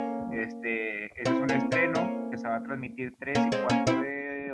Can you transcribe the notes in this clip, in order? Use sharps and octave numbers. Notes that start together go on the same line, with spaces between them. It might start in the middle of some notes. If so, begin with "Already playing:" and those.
Already playing: A#3 C#4
C4 E4
A#3 C#4
C4 E4
A#3 C#4
A#3 C#4
G#3 C4
A#3 C#4
C4 E4